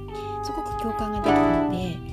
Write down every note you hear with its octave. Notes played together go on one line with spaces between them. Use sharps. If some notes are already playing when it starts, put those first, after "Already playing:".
G#4
D4 E4 G4 D5 F#5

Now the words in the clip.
すごく共感ができたので